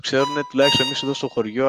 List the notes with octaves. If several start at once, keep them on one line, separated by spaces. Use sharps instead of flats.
B5
A#5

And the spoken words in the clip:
ξέρουν, τουλάχιστον εμείς εδώ στο χωριό,